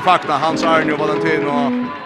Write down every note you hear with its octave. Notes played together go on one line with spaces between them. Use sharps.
G3 A3 C4 C#4 D#4
C3 E3 G3 E4 G#4
B3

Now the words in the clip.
fakta Hans Arne och Valentino